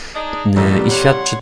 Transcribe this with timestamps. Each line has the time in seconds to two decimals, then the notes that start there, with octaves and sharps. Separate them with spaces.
0.14 D4 D#4 G#4
0.56 A1 D#3 G3 A3 B3 D4
0.88 C#5 F#5 C6